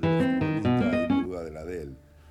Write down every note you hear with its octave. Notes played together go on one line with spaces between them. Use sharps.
E3
C4
D#3
B2
A#3
D#5
C#4